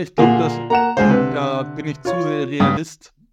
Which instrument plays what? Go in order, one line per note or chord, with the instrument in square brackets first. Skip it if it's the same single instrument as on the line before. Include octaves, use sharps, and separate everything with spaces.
[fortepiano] A#2 D3 A#3 [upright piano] G#4
[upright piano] A#3 F#5 E7 [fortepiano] A#5
[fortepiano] C#2 G#3 C5 [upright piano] D3
[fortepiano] C3 B4
[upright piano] F4 C#5
[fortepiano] G2 [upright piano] C#3 G5 D#6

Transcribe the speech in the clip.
ich glaube, dass da bin ich zu sehr Realist.